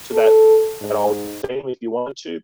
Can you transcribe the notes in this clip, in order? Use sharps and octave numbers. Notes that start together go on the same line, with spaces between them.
A4
G#2